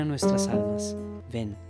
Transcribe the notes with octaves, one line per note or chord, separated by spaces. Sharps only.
G3
G#3